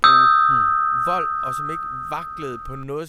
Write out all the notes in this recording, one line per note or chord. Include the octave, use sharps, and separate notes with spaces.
D#6 E6 G6